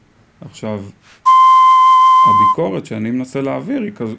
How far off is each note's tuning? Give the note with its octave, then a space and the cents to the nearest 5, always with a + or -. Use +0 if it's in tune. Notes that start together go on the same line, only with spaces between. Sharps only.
C6 -15